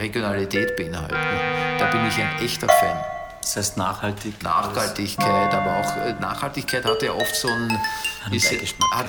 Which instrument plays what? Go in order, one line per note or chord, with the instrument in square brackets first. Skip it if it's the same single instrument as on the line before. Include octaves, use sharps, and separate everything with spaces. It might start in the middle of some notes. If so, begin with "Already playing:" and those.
[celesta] B4 A6
[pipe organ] D#3 [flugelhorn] B3 [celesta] F6 G6
[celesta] F5 D#6 F#6
C7
[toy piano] D#5 F5 F#5 C#6
[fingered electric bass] D3 G3 [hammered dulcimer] D4 C5 C#6 [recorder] F5
[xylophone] G6
A4
D#5
G#6
A5
A6
F7
C7
C6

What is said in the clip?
Regionalität beinhalten. Da bin ich ein echter Fan. Das heißt nachhaltig. Nachhaltigkeit, aber auch äh, Nachhaltigkeit hat ja oft so einen, Einen ist- Beigeschmack, Hat